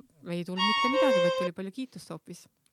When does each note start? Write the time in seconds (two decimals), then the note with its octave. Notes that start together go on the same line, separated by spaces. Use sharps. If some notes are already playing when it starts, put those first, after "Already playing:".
0.57 A#5 C#6
0.93 C5